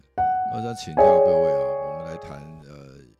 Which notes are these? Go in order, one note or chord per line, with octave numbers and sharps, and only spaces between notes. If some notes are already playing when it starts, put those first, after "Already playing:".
F#5
G#4 C#5 D5 E5 G5 G#5